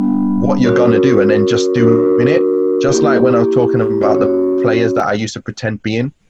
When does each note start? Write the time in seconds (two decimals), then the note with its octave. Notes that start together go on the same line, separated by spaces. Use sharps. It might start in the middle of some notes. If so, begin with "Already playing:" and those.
Already playing: G3 B3 D4
0.64 C#4 F#4 A#4 C#5
1.76 D4 F#4 A#4
2.89 A#3 E4 G4
4.03 C#4 F#4 C#5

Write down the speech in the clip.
what you're going to do and then just doing it. Just like when I was talking about the players that I used to pretend being,